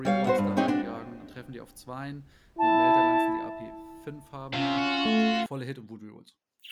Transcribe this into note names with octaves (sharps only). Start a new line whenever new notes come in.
G3 C#5 F5
B3 F#4 C5
G2
C4 D#4 G4 C#5
D4 F#4
E4 A5
C3 C#4 F4
F#4
A3